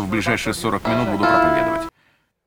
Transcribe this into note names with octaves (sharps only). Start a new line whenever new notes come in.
G3 E4
E4 F4 A4